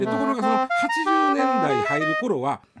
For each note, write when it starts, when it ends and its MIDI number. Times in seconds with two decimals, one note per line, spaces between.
0.06 0.32 57
0.42 0.63 60
0.70 0.85 77
0.89 1.03 82
1.06 1.32 67
1.38 1.66 60
1.69 1.84 68
1.85 1.97 76
2.00 2.20 75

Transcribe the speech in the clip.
でところがその80年代入る頃は